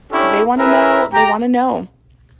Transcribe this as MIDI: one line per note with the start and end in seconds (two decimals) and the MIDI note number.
0.12 0.41 61
0.12 0.41 62
0.12 0.41 64
0.12 0.41 67
0.12 0.41 69
0.12 0.41 73
0.58 1.04 64
0.58 1.04 68
0.58 1.04 70
0.58 1.04 71
0.58 1.04 76
1.13 1.32 67
1.13 1.32 79
1.13 1.32 82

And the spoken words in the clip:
they want to know, they want to know.